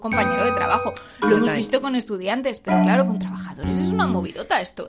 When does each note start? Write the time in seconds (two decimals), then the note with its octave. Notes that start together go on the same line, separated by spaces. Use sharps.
0.12 F#2 A3 B3 B4 G5 D#6 C#7
1.22 G#3 D#4 G#4 B5
2.68 F#3 D4 E5 F#5 A5
3.63 F#2